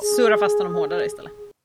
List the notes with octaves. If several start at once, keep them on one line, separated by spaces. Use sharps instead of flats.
G#4